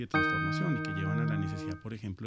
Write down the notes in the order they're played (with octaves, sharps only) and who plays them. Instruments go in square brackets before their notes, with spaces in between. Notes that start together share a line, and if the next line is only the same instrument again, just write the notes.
[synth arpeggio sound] D#3 [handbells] D#6 G6 C#7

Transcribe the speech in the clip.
de transformación y que llevan a la necesidad, por ejemplo,